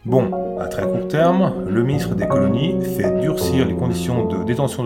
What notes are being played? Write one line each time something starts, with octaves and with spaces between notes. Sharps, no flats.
F#3
C#5 F5
A#3
D#5
F#3 C#5
C4
F#3
A#1
D#5
C3 C#5
F#3
F#3 D#5
F2
F3
A3